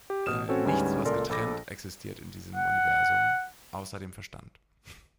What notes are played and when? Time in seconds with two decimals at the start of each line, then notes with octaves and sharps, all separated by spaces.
0.10 G4
0.26 B2 D#6 F6 E7
0.49 C4 C#4 F#4 A4 C#5
0.65 D2 G#2 G3 C#4 B4 G#5
1.05 C#2 A#2 A4 A#4 D5 C6
1.29 A#1 A4 B5 D6 A#6
2.56 F#5